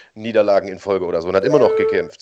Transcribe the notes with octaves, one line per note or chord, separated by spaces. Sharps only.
B4
D#5
A4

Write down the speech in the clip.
Niederlagen in Folge oder so und hat immer noch gekämpft.